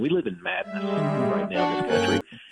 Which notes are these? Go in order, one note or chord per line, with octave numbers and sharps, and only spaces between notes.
G3 G#3 E5
D4 F#4
G2 A#3 C#4 A4 G5 F#6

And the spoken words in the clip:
We live in madness mm-hmm. right now in this country.